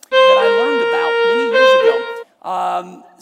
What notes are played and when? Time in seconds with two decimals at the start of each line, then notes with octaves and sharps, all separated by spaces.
0.13 C5
0.41 A#4
1.53 C5
1.82 A#4